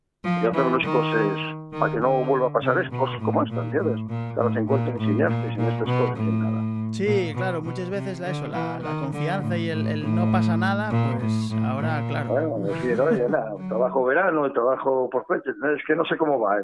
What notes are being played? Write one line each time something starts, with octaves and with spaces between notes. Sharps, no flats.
F3
E3
D#3
D#3
D3
C3
B2
A2
A#2
A2
A#2
A2
A#2
A2
A#2
A#2
B2
A2
A#2
B2
B2
C3
D3
E3
D#3
D3
A2
A2
A2
A#2
A2
A2
A#2
E3
D3
F#3